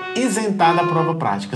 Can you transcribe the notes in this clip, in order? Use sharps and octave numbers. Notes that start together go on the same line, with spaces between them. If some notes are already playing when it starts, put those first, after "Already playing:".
Already playing: F#4
F4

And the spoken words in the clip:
isentar da prova prática?